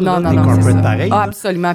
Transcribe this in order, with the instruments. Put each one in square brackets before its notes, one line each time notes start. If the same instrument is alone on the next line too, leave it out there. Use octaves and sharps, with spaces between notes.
[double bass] F2 G#2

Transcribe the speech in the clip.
Non, là, non, t'es non, c'est corporate ça. pareil. Ah, là. absolument.